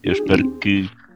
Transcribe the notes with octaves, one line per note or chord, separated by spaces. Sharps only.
D4
G4
G#4
D4
C4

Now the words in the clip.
Eu espero que,